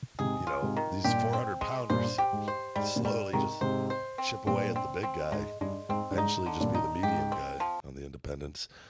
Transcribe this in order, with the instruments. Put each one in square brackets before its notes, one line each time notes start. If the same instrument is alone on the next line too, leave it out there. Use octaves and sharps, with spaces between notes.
[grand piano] G#2 C3 [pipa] G#4
[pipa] F4
[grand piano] G#2 C3
[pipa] D#3
[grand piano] G2 A#2 [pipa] G4
[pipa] C4
G#3
[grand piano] G2 A#2 [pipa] C5
[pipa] G4
[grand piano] G#2
[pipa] C5
[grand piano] G#2 [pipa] G3
[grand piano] A#2
[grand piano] G#2 [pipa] G3
[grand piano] G#2 C3 [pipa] D#3
[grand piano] G#2 C3 [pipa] C5
[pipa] C5
C4
[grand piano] G2 A#2 [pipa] C4
[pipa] C4
C4
[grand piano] G#2 [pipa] G#3
[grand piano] G2 [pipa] G#3
[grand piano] G#2 [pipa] C4
[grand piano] G2
[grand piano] G#2 [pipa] D#4
[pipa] D3
[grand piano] G2 A#2
[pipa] D#4
[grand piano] G#2 [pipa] G4
[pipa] C4
F3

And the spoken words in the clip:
you know these four hundred pounders are slowly just chip away at the big guy. Eventually, just be the medium guy on the independents.